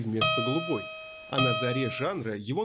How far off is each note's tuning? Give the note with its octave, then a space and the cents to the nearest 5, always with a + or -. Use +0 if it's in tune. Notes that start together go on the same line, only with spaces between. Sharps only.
D#5 +30
D#5 +30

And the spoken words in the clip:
вместо голубой. А на заре жанра его